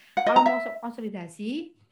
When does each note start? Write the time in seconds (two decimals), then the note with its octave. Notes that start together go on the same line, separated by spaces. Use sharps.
0.17 F#5
0.26 D#5
0.36 A#5
0.46 E5